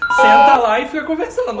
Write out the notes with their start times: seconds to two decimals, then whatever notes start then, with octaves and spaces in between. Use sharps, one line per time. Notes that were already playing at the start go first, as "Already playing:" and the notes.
0.02 F6
0.10 B5
0.18 G#5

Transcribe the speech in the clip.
Senta Ou- lá e fica conversando.